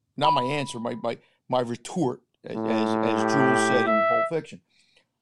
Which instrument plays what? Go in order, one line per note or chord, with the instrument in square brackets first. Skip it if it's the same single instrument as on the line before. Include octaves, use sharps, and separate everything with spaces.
[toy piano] B5
[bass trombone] A2
[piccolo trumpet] G4
E5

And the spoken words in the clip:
Not my answer. My my my retort, as as Jules said in Pulp Fiction.